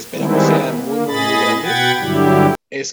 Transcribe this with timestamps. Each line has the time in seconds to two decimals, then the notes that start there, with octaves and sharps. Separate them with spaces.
0.14 D#3 G3 G#3 B3 C4 E4
0.77 A#3
1.08 A2 G#4 D#5 B5 A6
1.64 B2 F#5 G5 B5 G#6 A6
2.00 G2 D3 F#3 G3 E4 G4